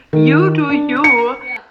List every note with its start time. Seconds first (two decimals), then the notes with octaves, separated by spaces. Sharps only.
0.13 D#3
0.69 D4
1.04 C#7